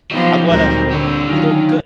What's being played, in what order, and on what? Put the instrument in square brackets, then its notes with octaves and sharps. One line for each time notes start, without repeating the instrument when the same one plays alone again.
[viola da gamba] F3 B3 G4 [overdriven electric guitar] F#3 D#4
[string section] D2 G3 C4 [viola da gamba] A#2 G#3 A#4
[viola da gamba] D3 [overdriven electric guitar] G4 C#5
[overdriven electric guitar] D#3 [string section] F#3 C#4 F4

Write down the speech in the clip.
Agora, é, toca...